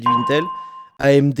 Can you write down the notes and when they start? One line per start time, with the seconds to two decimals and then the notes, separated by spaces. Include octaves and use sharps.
0.06 C6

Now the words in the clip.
du Intel. AMD